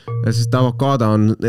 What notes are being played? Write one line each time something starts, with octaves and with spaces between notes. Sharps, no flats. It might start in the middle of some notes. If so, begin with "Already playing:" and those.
A#2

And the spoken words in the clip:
sest avokaado on